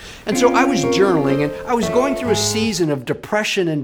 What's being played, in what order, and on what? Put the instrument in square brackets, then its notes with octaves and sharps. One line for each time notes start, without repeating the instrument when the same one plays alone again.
[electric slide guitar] C4 C#4 F4
[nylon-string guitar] A#4 C#5
A4 C5 D#5
[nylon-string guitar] A3 C#4 F4 [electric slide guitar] E5
[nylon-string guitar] G#2 G#3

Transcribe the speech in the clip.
And so I was journaling and I was going through a season of depression and